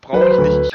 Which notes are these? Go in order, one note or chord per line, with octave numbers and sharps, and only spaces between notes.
F#3 B4
C5
B4
D2